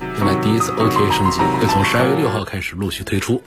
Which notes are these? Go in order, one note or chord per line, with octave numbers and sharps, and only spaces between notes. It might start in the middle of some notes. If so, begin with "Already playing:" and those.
Already playing: C3 D#3 F#3
C3 D#3 F#3 C#6
D#6
C3 D#3 F#3 C#6
C6
A#5
C6
C3 D#3 F#3 A#5
A#5
A5
C#6
A#2 F#3